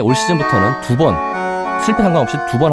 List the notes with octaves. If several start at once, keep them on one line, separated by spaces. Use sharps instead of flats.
A3 A5
D#4 F#4 D#5
F#3
A3 C#4 F#4
F#3 F#5
A3 C#4 F#4
A#3
F4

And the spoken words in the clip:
올 시즌부터는 두번 실패 상관없이 두번